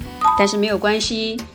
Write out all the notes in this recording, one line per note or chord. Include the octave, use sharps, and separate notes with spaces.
A5 B5 D#6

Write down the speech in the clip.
但是没有关系，